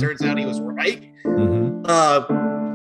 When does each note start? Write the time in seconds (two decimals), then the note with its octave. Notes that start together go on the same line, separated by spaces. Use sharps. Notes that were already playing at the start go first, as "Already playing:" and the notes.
0.20 D3 A3 D4
1.25 F3 A3 D4
2.29 D3 A3 D4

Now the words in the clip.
turns out he was right. Mhm. Uh,